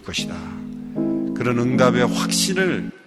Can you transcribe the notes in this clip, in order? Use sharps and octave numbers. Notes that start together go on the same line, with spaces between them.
D#3 G#3 B3
D#3 G#3 C4 E4
F3 A3 C#4